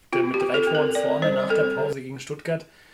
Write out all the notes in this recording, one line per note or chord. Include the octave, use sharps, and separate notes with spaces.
C4 F4
G4
C4
A4
C4
A#4
C4 D5
G3 C5
C4 A4
D3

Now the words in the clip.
mit drei Toren vorne nach der Pause gegen Stuttgart.